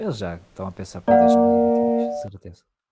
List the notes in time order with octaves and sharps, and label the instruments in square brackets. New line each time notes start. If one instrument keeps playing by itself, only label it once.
[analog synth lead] A#3 [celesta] D5 F#5